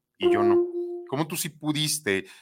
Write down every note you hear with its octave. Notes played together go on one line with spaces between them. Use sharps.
F4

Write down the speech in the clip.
y yo no. Como tú sí pudiste